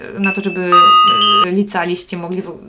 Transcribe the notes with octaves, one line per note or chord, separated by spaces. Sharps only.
E7
D#6
F#7
G7